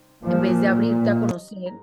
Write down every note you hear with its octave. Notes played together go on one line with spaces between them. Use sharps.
A#2 F3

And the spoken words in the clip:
en vez de abrirte a conocer